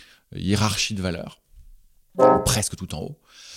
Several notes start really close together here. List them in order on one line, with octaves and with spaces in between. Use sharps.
F#3 C3 G#2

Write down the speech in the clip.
hiérarchie de valeurs, presque tout en haut.